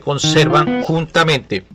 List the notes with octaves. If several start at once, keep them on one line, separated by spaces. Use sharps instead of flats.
D#3
D#3
F4
B3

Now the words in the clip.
conservan juntamente.